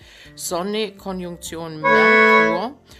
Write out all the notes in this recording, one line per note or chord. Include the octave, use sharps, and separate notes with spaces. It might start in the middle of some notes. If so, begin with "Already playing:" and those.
A3 B4 C#5